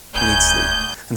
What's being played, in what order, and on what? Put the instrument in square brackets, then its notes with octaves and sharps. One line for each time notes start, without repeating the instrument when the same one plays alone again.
[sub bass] D#1 [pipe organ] D2 G#5 D#6 [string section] G6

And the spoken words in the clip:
need sleep. In